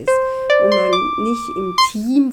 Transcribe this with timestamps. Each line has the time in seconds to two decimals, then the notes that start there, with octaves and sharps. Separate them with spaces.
0.08 C5
0.50 D5
0.72 C6
0.93 D6
1.78 C6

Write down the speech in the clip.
ist, wo man nicht im Team